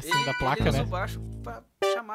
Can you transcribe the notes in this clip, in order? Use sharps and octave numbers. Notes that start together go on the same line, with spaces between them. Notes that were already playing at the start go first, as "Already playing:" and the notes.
B5 F#6 D7
A1
G4 D5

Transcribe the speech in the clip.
sim, ele, da placa, ele usa né? o baixo pra chamar